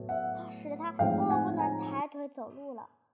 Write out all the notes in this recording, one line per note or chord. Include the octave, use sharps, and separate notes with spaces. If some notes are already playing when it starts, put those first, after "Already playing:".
Already playing: A2 F#3 B3
E5 F#5
A2 F3 G#3 C4 D#4 F5 G5
F#5 G#5
G#5 A#5